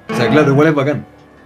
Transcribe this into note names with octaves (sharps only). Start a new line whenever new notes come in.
E3 A3 A#3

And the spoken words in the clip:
O sea, claro, igual es bacán.